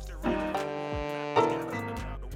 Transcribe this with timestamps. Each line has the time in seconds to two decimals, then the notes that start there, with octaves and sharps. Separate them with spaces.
0.23 D#2 F3 G3 D#4
0.54 D3 G3 G5
1.36 B1 B2 E3 E4 A4 A#4
1.72 G#1 A#3 B6